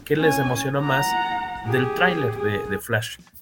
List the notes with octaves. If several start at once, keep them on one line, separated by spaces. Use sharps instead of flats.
C#4 G#5
F#5 A#5
G4 G#4
G#4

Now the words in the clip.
qué les emocionó más del tráiler de, Flash.